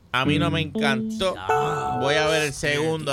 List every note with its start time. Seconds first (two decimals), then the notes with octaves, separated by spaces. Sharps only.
0.24 F#2 D3
0.75 A3
1.49 A4 F#5 E6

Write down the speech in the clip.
A mí no me encantó. Voy a ver el segundo